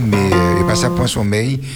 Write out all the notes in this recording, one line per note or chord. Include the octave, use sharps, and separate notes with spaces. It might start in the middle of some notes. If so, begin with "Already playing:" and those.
C2
F3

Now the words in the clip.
mais euh, il pas ça prendre sommeil,